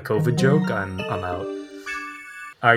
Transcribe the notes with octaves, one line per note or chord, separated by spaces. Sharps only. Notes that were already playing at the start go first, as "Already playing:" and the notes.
D#3 A#4
F#3 C5 A#6
A#5 F6
A4 D#5 E7 F#7
D4 G4
D6 F#6 G#6 A6 C#7 E7